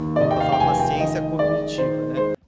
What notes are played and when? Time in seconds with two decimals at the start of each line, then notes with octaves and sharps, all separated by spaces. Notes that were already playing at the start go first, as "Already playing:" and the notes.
Already playing: D#2
0.16 D5
0.21 C3 D#5
0.31 G5
0.40 F5
0.52 G5
0.60 F1 G#5
0.79 G5
0.99 D#3 D#5
1.39 G#3 D5
1.78 D#3 C5
2.17 G#3 C5